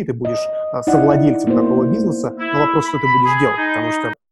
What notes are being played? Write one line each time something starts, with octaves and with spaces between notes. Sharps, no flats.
D#5
D#4 E4 D5 F#5
A#3 B3 E4 F#4 C5
E4
B5
G#4
D#4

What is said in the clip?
и ты будешь а, совладельцем такого бизнеса, но вопрос, что ты будешь делать, потому что